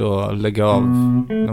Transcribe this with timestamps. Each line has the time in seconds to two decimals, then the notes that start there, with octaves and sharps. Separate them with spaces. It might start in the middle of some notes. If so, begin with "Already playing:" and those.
0.72 B2
1.30 A3